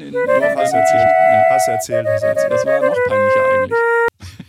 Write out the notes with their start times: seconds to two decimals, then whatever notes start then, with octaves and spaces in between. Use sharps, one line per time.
0.11 B4
0.26 C5 D5
0.41 D5 E5
0.55 D#5 F5
0.71 E5 F#5
1.90 C#5 D#5
2.05 C#5 D#5
2.20 C#5 D#5
2.35 C#5 D#5
2.50 C5 D5
2.64 C#5 D#5
2.80 C5 D5
2.90 C5
2.94 B4
3.09 C5
3.68 A#4